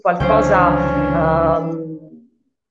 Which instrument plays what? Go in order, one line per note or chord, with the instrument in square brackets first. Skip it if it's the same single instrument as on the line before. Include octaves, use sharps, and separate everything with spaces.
[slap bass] C#2 D3 F#3 [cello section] E3 D4 [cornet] C#4 [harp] C5 G5